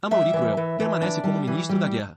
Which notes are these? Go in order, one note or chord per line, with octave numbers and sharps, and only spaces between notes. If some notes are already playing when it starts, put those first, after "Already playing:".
G3 E5
E3
E3
E3
D4
G3
E3
G3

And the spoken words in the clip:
Amauri Cruel, permanece como ministro da Guerra.